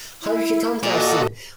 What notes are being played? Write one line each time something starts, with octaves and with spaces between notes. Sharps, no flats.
E4
A#2 F#4 A4 D#5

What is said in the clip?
Halbuki tam tersini